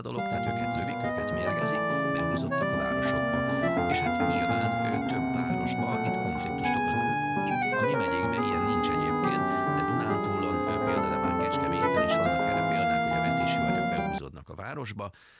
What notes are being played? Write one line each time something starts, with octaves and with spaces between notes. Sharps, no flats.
G3 F5
A#2
A#2
B3
B2
B3
B3 D#5
G#2
F#3
E3 D5
A3
E3
C#3
C#3
E3
C3
C3 C#5
G3 D5
C2
C3
C2
A#3
C3
C#2
F3 E5
F2 F5
F2 F#5
B3 F5
F2
F2
A#2
A#2
A#3
C#2 F#5
F5
C3 F#5
C3
B2
F#3
B2
A#2
A3
F#3
A#3
D#2
C#3
B3 G#5
G#3
A#2
D3
G2
G3
B2 G5
G#3 F#5
C5
C4 B4
C#4 A#4
C#4
A#2
B3 G#4
D#2
B3
G2
D#3
B3
F#3 G4
F#2
F#2
D3
D3
F3
G3 G#4
G2
G2
C4
A2
C4
A#4
G3 A4
C4
F2
D4
C#3
F3
F#2 B4
A3 D#5
E3 E5
C4 F5
G#2
E3
A#3
A#3
A#3
E3
C3
E3
A#3
F#3
F#3
G3 G5